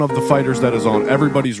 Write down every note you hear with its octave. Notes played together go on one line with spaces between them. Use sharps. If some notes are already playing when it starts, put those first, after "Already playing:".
C3 A#4
C2
A#3
D#3
C3 G#4
C2